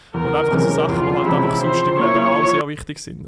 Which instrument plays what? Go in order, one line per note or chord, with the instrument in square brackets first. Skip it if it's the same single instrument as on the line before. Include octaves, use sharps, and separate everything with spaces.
[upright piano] E2 [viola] A#4
[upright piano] C3 E3 G#3 C#4
[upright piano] E2 [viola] F4
[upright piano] C3 E3 G#3 C#4 [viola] E4
[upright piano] F3 [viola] C5
[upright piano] A#3 E4 [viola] C#5
[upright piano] F3